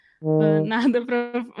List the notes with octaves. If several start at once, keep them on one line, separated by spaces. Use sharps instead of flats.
D#3